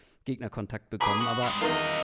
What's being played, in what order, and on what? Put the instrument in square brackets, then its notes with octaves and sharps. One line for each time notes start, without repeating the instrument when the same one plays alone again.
[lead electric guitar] G#4 [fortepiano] B5 D6 D#6
[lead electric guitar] F#4
G2 G#3
[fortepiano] E2 D#3 [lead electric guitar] F4 D#5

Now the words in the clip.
Gegnerkontakt bekommen. Aber